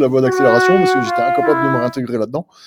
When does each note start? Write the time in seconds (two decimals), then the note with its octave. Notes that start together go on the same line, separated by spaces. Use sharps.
0.24 F#4
1.04 F4
1.44 E4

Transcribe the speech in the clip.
la voie d'accélération parce que j'étais incapable de me réintégrer là-dedans.